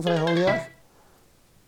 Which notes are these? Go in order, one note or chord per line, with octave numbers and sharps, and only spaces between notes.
G#4
A#4
C5
C#5
C3 E3 E4 E5